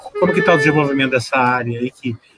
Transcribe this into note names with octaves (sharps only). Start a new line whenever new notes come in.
G#4
G4
A4
G#4
A4